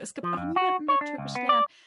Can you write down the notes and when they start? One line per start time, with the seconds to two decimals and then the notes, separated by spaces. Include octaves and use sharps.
0.23 F3
0.37 F2
0.56 F#4
0.88 C#5
1.01 D4
1.18 C#2
1.35 B3
1.49 D5